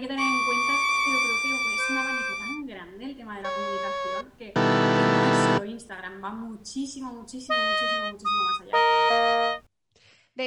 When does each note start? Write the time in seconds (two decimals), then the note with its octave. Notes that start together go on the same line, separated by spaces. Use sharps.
0.18 C#6 D6
1.79 C5
3.44 C#5
4.56 B2 D#3 G3 B3 E4 A4
7.49 D#5
8.25 D#6
8.73 A#4 D#5
9.10 A#3